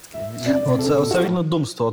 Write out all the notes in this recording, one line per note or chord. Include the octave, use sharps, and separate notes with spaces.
E5
D5
A4
F#4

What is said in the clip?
Такий, Оце, оце вільнодумство.